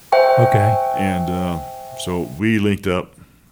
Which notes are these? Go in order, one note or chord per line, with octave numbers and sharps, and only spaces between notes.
C5 E5 G5 G#5 C#6